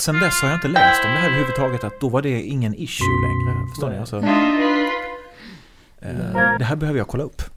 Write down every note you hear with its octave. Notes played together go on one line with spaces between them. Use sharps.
F4
E4 C5 G5
C2 F#2 B2 C6 B6
D4 D#4 F4 E5
F4 B4
F3 A#3 A#4 A#5 G#6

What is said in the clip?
sen dess har jag inte läst om det här överhuvudtaget. Att då var det ingen issue längre. Förstår ni? Nej. Alltså, Mm. eh, det här behöver jag kolla upp.